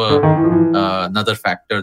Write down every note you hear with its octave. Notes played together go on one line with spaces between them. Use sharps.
D3
D#3
E3
F3
E3